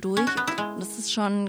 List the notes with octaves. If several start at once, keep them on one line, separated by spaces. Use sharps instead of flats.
C#4
F#4
B3
E4
G#3